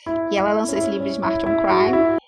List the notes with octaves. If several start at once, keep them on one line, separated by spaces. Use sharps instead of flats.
E4
E4
C#4
E4
C#4
C#4
E4
E4
F#4
F#4
E4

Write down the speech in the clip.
E ela lançou esse livro Smart on Crime,